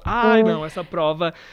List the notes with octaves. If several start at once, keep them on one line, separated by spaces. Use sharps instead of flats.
A3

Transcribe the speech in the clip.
Ai, não, essa prova.